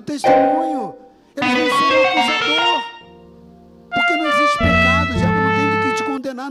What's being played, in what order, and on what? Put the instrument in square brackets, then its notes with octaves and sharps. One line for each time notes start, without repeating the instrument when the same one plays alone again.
[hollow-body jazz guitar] C#4 B4 C5 D#5 G5
[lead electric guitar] B3
B4
C#4
C5
F#5
A#3
A4
A#4
A#5
[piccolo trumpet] F5
D5
[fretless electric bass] F2 A#3 [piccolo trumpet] E5
[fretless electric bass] G#2 F3 [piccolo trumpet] A4